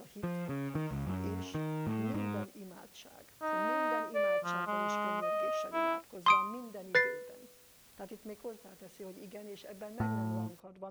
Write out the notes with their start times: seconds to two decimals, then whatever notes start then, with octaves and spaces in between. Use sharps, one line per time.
0.23 F3
0.49 C#3
0.75 D#3
0.91 C#2
1.07 F#2
1.55 D#3
1.87 A2
2.14 G#2
3.42 D#4
4.15 D5
4.44 F3
4.67 G#3
5.22 D#5
5.73 E4
6.26 C6 D#6 D7
6.95 B4 A6 C7
10.00 A2